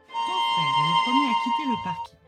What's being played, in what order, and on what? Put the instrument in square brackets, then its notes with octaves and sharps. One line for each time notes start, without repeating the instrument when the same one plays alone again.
[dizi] A#5 [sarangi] C6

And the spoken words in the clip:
Son frère est le premier à quitter le parking.